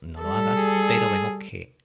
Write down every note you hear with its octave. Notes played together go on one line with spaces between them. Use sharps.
G3 A4
G#4